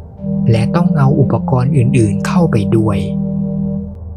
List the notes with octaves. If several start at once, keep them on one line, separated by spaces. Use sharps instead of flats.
D#3 G3
F3
D#3 G3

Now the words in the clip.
และต้องเอาอุปกรณ์อื่นๆเข้าไปด้วย